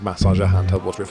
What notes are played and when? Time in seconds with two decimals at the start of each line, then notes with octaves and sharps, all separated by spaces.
0.21 F#2